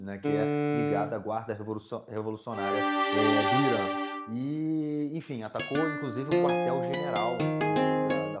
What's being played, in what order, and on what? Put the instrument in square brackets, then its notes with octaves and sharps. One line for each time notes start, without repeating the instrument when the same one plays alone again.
[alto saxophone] D3
[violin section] D4 G4
[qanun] C#5
D4
F3
G#5
B5
F5
D#3
G#4
C4
C#5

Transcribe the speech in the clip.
né, que é ligada à guarda revolucionária é, do Irã. E, enfim, atacou inclusive o quartel-general da, da